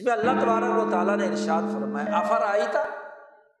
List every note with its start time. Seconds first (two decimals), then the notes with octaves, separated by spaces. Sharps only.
0.23 G#3 A3 D#4 F4
2.07 D#5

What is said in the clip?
میں اللہ تبارک و تعالیٰ نے ارشاد فرمایا آفر آئی تھا